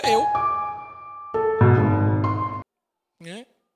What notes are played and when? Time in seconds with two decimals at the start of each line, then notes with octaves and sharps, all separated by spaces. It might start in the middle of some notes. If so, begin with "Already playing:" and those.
0.04 G#5
0.35 D6
1.34 A4
1.61 B2
1.77 G#1
2.24 C6